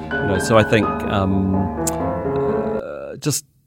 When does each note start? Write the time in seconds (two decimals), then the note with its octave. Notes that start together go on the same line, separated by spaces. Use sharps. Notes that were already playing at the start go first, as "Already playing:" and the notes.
Already playing: D#2
0.11 C#3 F#6
0.35 D#2 G6
0.59 C#3 F#6
0.82 D#2 D#6
1.05 D#2
1.30 D#2
1.53 D#2
1.77 E3
2.00 F2
2.25 C#3
2.48 A3